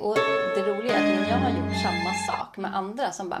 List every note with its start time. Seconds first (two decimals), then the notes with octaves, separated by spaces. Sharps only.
0.16 A4 C#5
0.89 G#3 D4 D#5 G#6
1.28 F#2
1.70 G#5 A5 C7